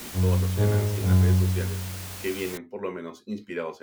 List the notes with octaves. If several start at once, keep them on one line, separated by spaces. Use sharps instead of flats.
F#2
G#2
F#2